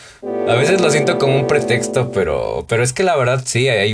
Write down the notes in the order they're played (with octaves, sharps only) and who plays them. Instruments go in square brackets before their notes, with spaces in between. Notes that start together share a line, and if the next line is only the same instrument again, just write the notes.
[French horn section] A2 A3 B3 F4 G4 D5